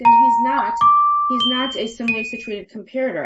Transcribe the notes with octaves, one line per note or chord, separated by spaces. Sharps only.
A#5
D6
G7
D#7